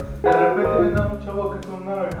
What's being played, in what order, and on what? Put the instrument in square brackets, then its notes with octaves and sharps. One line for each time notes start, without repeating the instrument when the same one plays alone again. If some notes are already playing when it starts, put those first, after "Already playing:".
[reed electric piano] G#4 F#5 B5
F#4
G4 A#4 C5 D#5 D#6
F4
D#2 A2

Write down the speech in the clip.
de repente ven a un chavo que con una...